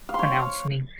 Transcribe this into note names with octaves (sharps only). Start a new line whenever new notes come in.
F5
C6
C#5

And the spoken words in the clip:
pronouncing.